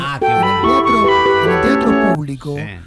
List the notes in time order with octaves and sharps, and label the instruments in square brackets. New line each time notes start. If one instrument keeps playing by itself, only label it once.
[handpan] F#4 A4 [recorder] G5
[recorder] B5
[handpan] E4 G4 [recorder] C#6
[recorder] C#6
[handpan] G4 B4 [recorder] B5 C#6
[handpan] G4 B4
[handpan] F#4 A4 [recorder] C#5
[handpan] A3 C#4
[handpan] A3 C#4 [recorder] C#5